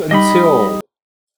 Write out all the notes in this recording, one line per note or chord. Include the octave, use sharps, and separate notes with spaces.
G3 D#4 D#5 B5